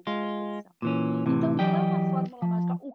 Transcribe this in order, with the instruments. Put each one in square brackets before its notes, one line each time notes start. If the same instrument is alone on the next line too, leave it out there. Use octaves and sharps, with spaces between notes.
[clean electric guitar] G#3 F4
A#2 E3 C#4
A2 C3 E3
E3 F#3 G4 D5 D#5 G5
F3